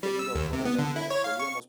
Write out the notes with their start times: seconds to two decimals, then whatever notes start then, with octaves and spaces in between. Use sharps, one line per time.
0.03 G3
0.19 E6
0.35 D#2
0.53 C3
0.65 B3
0.79 D3
0.96 E4
1.10 C#5
1.24 F5
1.40 C#6